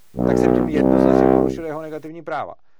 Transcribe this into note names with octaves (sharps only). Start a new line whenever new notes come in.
B1
C2